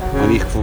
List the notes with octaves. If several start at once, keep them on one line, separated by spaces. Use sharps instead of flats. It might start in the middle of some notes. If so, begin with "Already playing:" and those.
Already playing: F#3
C#3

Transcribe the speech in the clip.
habe ich